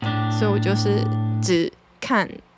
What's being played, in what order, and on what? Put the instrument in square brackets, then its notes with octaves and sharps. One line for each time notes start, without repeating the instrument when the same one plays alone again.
[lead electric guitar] A2 D4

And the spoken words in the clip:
所以我就是只看